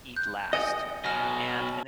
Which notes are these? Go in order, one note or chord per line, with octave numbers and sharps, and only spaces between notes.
F#6 G6
D#5 G5 G#5 C#7
B2 F#3 G#5 F6 A#6